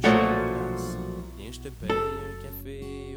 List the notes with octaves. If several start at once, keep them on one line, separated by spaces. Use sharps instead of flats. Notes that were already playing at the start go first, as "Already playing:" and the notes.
A#2 F3 F#3 A3 F#4
A4